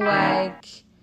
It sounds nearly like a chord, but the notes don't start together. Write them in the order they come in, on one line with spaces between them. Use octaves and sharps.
G4 E4 D#3 C#4 A#3